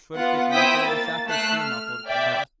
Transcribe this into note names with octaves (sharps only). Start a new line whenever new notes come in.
B3 F4 F#5
C4 E4 G5 D#6 E6 B6
A#3 A6
A3 E6 F#6 C7
F6
D5 E5 G5